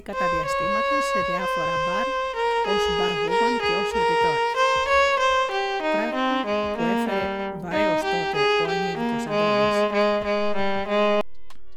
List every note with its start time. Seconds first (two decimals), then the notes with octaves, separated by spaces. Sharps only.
0.15 C5
0.47 C#5
1.41 C5
2.36 A#4
2.67 G#4
3.30 A#4
3.62 G#4
3.94 A#4
4.57 C5
4.88 C#5
5.20 C5
5.52 G4
5.82 D#4
6.14 C4
6.46 G#3
6.78 A#3
7.09 G3
7.72 D#4
8.04 G4
8.36 G#4
8.68 G4
8.98 A#3
9.30 G#3
9.93 G#3
10.25 G#3
10.56 G3
10.88 G#3